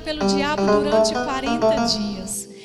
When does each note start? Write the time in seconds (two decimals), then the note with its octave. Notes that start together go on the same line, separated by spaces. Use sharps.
0.21 G3
0.58 G3
0.68 G#3
0.92 A3
1.15 B3
1.47 A#3
1.62 A3
1.77 A#3